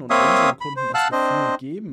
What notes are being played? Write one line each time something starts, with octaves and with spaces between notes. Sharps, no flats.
A#3 C4 C#5 E5 F5 D#6
B5
C5
F5 F#5 A5 E6 F#6
C4 D4 C5 D#5